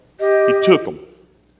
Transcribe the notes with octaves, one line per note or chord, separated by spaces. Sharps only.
G4 D#5